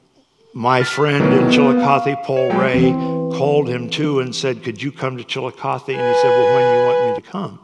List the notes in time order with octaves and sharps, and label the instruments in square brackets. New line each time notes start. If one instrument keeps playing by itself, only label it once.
[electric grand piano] F6 A6 B6
B2 D#3 E3 F#3 G3 A3
A#3 B3
F5
C#5
F#3 G#3 G5
[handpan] E3 C4
[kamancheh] B4 G#5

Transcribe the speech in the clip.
my friend in Chillicothe, Paul Ray, called him too and said, Could you come to Chillicothe? And he said, Well, when do you want me to come?